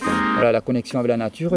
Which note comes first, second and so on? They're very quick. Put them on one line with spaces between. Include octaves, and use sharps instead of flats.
C4 D#4 G#3 G4 A#3